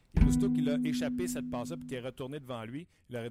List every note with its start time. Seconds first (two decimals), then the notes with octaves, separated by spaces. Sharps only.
0.16 D#3 B3